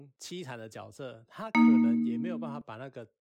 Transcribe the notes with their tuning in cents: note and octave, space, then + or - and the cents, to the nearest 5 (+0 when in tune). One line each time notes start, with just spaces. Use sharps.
A#3 +0 D#4 +0